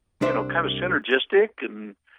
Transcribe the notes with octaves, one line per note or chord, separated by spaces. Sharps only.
C2 D4 C5 E5